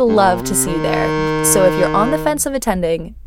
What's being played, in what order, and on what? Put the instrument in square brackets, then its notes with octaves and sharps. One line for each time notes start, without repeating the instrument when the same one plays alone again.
[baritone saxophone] G2
A#2
C3
D#3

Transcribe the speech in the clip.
love to see you there, so if you're on the fence of attending,